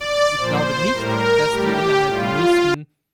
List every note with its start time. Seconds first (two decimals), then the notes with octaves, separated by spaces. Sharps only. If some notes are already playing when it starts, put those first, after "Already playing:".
Already playing: D5
0.37 A#2 F3 C5
0.94 A2 G3 A#4
1.50 A2 G3 G4
2.06 A2 G3 F4